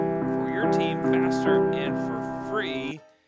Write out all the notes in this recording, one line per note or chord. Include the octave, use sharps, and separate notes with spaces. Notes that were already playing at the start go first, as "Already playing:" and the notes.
Already playing: C3 E3 G3
C3
E3 G3
C3
E3 G3
C3